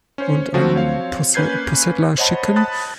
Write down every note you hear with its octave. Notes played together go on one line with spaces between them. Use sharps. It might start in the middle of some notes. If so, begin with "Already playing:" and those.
C#4 C5 C#5
F3 F#3 A3 C4 F#4
C4 C#5 F5
A#3 C#4 B4 G6 G#6 C7
C5 C#5 D#5 F#5 A5 B5
A5 B5 D#6 F#6 A6